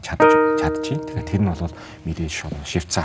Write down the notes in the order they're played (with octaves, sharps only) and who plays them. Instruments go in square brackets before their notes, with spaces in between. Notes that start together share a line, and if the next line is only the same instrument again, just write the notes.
[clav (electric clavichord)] D#4 A#4 D#5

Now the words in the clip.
чадж байна. Тэгэхээр тэр нь бол мэдээж шууд Швейцар